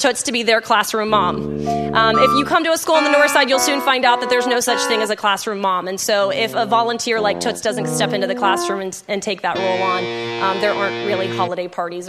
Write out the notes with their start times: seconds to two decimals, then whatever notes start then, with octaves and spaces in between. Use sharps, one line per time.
1.08 D2
1.63 F4 G#4 F5
2.14 D6 E6
2.94 C#4 G#5 A5 D6 E6 F6
3.52 B3 E4 F#4 C#6
4.05 B3 F#4 B4
4.68 C#4 B4 A5 F6 F#6
6.22 C3
7.16 F2
7.70 D#3 B3
8.41 F4
9.55 F4 A#4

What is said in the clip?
Toots to be their classroom mom. Um, if you come to a school on the north side, you'll soon find out that there's no such thing as a classroom mom. And so, if a volunteer like Toots doesn't step into the classroom and, and take that role on, um, there aren't really holiday parties